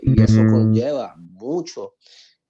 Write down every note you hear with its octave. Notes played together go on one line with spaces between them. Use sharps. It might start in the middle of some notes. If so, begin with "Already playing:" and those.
C3
A2
A2